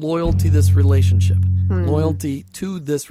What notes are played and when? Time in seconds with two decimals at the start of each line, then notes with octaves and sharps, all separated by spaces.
0.25 F#2 C#3